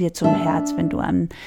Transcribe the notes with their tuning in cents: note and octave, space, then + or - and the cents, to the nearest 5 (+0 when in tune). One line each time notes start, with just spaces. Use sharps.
D4 -15 E5 +0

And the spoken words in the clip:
wird zum Herz, wenn du an,